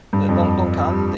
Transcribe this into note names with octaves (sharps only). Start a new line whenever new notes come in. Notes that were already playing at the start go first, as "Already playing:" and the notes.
G2
F2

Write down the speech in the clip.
De, de kan